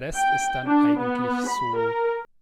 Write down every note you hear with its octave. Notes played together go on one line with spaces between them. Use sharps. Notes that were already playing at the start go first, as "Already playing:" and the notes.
G5
D4
B3
B5
A#4